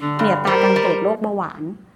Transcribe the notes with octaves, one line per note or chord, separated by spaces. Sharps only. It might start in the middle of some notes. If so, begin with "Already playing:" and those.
Already playing: D3
G2
G3 A#4 C5
G3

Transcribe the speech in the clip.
มีอัตราการเกิดโรคเบาหวาน